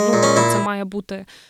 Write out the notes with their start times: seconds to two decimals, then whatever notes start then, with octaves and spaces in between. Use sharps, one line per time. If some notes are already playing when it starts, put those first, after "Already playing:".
Already playing: G#3
0.13 A#2
0.23 C#4
0.36 A#2 E4